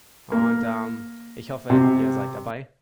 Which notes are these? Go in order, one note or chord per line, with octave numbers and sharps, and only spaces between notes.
A#3
C3